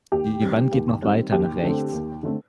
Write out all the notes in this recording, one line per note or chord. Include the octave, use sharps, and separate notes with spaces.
D#2 G4
D#3 G3 C4
D#2
D#3 G3 C4
D#2 G4
D3 A3 C4
D#2
D3 A3 C4